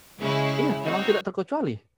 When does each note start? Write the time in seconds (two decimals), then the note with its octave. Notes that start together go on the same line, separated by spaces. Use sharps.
0.19 C#3 G#3 C#4 E4
0.82 C4 D#4 F#4 C#5